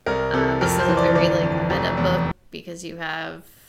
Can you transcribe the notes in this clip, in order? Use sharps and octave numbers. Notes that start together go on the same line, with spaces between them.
C2 A#4
C3 A4
F2 A#4
C5
E3
D5
G1 D5
F2
F1
E2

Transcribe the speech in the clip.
uh, this is a very like meta book because you have